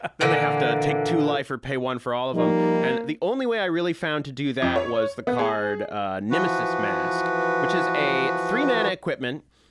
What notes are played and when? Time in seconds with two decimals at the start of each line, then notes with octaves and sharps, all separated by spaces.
0.21 A#2 D3 E3 A#3
2.34 F3 G3 A#3 D#4
4.62 F2
4.76 C#5
5.27 B3
5.39 G#4
6.31 E3 F3 F#4 B4